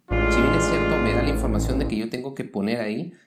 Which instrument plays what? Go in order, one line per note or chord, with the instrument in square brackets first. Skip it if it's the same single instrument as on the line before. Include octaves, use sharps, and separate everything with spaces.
[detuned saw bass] A1 [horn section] G#3 D4 F4